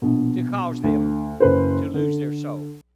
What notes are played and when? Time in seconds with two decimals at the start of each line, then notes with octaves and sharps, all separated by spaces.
0.02 A#1 B2
0.84 D2
1.40 F#1 B4 C5
1.94 D3